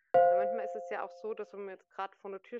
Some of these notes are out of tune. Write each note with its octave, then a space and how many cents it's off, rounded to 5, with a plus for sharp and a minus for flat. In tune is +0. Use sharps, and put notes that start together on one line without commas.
C5 +0 F5 +0